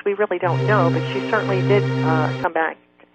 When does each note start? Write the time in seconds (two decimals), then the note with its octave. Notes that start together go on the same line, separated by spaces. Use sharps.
0.42 C3 A#4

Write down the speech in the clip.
We really don't know, but she certainly did uh, come back